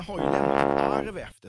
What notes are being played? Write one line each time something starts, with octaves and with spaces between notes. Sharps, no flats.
C#2